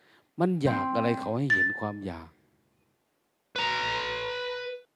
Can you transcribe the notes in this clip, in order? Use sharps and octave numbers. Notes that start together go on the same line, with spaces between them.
C4
A6
B4 A#5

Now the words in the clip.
มันอยากอะไรเขาให้เห็นความอยาก